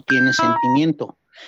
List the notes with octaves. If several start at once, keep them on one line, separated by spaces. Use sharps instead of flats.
G6
E4
A#5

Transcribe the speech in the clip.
tiene sentimiento.